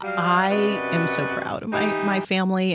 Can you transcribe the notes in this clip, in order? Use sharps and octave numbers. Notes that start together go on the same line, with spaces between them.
F#3 G3 F5
F#2 C3 F#4 B4 D5 D#5
E3 D#4 G4